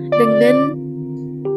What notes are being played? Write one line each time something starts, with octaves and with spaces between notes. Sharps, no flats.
D5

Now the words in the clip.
dengan